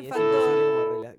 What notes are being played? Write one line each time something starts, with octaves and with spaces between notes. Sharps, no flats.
E4 A4